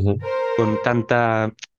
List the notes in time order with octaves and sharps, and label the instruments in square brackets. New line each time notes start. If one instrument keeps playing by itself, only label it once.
[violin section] A#4 C5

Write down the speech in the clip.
con tanta